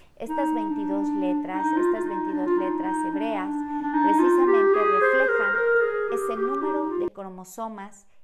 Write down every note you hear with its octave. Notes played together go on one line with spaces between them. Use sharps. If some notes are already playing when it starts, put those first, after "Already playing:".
D#4
D4
D#4
F4
F4
D#4
D4
F4
D#4
D#4
D4
D4
D#4
F4
G4
G#4
C5
A#4
A#4
A#4
G#4
G4
G4
D#4
F4